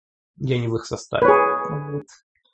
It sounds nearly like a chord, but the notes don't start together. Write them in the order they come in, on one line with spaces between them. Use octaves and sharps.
B4 C#5 G#4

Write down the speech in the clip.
Я не в их составе. Вот.